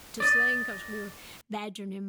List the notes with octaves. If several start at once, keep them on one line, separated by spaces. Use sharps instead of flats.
D5 D#5